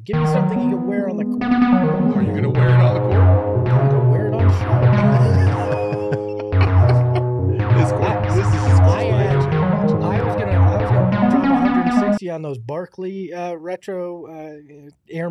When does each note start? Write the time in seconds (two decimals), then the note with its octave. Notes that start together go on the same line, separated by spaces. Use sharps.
0.13 D#3
0.34 F#3
0.56 B3
0.98 G#3
1.20 B3
1.41 B3
1.51 B3
1.62 B3
1.73 F#3
1.83 D#3
1.94 F#3
2.00 B3
2.05 G#3
2.16 F#3
2.26 G#2
2.40 B2
2.55 B2
2.68 B2
2.90 G#2
3.11 F#2
3.33 G#2
3.55 B2
3.66 B2
3.76 C#3
3.97 B2
4.18 G#2
4.39 F#2
4.61 G#2
4.72 B2
4.83 B2
4.93 G#3
5.04 C#3
5.14 B2
5.26 F#2
5.47 G#2
6.52 F#2
6.67 F#2
6.82 B2
7.39 F#2
7.49 G#2
7.59 G#2
7.70 B2
7.81 G#2
8.02 G#2
8.24 G#2
8.38 G#2
8.53 G#2
8.67 F#2
8.88 G#2
9.10 B2
9.20 C#3
9.30 C#3
9.52 D#3
9.62 F#3
9.73 G#3
9.83 D#3
9.94 G#2
10.16 G#2
10.51 F#2
10.66 G#2
10.80 G#2
10.90 B2
11.00 F#3
11.12 G#3
11.22 B3
11.33 C#4
11.43 C#4
11.54 B3
11.65 B3
11.87 B3
11.97 G#3